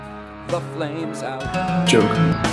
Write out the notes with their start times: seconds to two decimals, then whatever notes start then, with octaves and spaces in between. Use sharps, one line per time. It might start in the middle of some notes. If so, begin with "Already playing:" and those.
1.40 F#4
1.54 F#3
1.68 F3
1.87 A#3
2.00 A3
2.15 E3